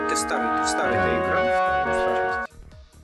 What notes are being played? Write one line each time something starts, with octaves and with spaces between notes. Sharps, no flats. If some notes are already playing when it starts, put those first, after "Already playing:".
Already playing: A#3 D#4 G#4
A#3 D#4 G#4 F#5
G#3 F#4 C#5 F#5
F#4 C#5 F#5
A#3 F#4 C#5 F#5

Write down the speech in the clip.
Ты в старый, ты в старый да, ты играл? в старый во всей части. Как?